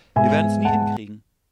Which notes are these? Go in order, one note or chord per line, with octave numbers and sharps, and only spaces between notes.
G#2 G#3 B3 E5 G#5
F#5 A5